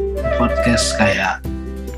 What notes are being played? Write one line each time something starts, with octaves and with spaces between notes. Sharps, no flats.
D5
E5
D5
E5
D5
E5
D5
E5
D5
E5
D5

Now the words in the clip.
podcast kayak